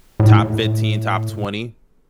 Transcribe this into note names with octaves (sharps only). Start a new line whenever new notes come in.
A2